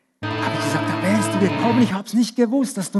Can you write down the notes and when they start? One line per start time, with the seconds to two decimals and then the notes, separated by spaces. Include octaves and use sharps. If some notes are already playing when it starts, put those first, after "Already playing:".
0.23 A2 D#4
0.31 E4
0.38 D#4
0.46 E4
0.55 D#4
0.62 E4
0.70 D#4
0.78 E4
0.86 D#4
0.93 E4
1.02 D#4
1.10 E4
1.18 D#4
1.25 E4
1.33 D#4
1.41 E4
1.49 C#3 D#4
1.58 C3
1.65 B2
1.71 A#2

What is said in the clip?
da habe ich gesagt, da wärst du gekommen, ich habe es nicht gewusst, dass du